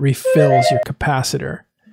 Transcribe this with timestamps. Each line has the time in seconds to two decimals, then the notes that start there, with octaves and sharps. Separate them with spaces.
0.25 C5
0.38 D#5
0.51 F5
0.64 D#5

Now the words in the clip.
refills your capacitor.